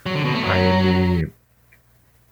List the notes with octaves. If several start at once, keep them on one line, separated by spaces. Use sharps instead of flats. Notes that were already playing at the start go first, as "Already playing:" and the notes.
F#3
D3
B2
A3
F#3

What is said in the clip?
A Amy